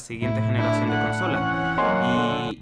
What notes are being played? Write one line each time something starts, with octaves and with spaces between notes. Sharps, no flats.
A2 E4
D2 A3 D4 E4
F#5
E3 C4 C#4
F#3 A#3 C#5 D#5 G#5 C6
D3